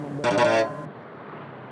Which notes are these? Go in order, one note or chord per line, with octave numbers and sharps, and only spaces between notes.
A#2
G2
A#2
A2